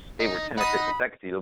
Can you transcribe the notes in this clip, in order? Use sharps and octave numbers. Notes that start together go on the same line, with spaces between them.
D#4
D#4 F#5 B5 D#6